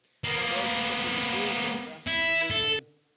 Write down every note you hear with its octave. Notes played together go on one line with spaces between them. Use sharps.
A#3 B3
E4
A4